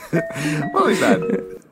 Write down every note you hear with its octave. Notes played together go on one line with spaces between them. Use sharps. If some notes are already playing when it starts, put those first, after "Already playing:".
E5
D4
F5
F#4
A#4
A#4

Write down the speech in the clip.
Well, he's not.